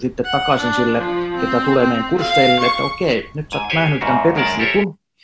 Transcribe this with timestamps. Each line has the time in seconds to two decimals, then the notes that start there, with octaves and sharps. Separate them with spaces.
0.24 F#5
0.59 D4
0.98 F3
1.36 C4
1.81 C4
2.18 F5
2.60 C#6
3.52 G#2 G#5
3.70 G4 G#4 C5 C#5 G#5
4.01 E2 G#2 C#3 F#4
4.35 F#2 D#3 G#3 A#4 D5 A5
4.59 G4 A4 A#4 C5 C#5 E5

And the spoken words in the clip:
sitten takaisin sille, ketä tulee meidän kursseille, että okei, nyt sä oot nähnyt tämän perusjutun,